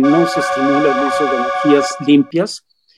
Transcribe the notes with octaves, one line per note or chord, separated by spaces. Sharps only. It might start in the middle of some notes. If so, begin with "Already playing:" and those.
C#5 F#5 C#6 D6